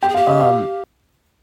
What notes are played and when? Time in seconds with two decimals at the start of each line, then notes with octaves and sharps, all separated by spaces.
0.01 G4 G5
0.08 G#4
0.14 G4 F5
0.27 D#5
0.40 F5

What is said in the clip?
um,